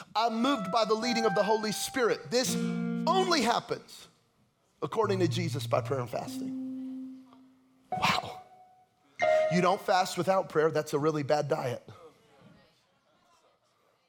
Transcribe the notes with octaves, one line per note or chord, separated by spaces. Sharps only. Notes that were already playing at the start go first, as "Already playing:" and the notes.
E5
G5
F3 A#3
A#2
C4
F#5
D#5 F5 A#6 C7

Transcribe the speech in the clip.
I'm moved by the leading of the Holy Spirit. This only happens according to Jesus by prayer and fasting. Wow. You don't fast without prayer, that's a really bad diet.